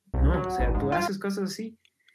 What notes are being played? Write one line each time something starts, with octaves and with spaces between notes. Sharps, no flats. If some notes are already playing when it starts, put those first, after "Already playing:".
C2
F#3
A1
G#2
F4